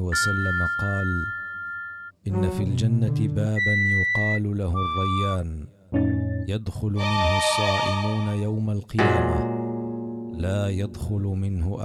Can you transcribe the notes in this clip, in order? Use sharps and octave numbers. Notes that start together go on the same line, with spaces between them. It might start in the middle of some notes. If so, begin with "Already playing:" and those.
F6 A6
F#3
B2
D3
B6
D6
F2 A2 C#4 D#4 A6
D#5 A5 A#5 D6
A#2 F#3 G#3